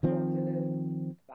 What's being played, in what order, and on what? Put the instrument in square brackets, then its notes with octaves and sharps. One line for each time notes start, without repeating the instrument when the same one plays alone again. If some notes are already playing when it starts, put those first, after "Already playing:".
[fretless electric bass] D#3 F3 C4